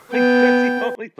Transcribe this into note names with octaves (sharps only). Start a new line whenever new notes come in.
B3 G5